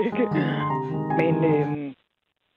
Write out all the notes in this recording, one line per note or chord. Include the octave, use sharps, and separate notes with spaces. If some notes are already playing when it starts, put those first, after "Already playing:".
Already playing: A#5
G#3
D3
G#3
C6
C3 A#5
D#3 G#3
C3 G#5
D#3 G#3
D3